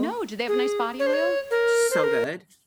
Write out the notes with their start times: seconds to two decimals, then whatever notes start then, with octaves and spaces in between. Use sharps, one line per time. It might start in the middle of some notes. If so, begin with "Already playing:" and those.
0.48 G#4
0.99 C#5
1.06 C5
1.14 C#5
1.51 A#4
1.91 C5
2.04 A#4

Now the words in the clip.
No, do they have a nice body oil? So good.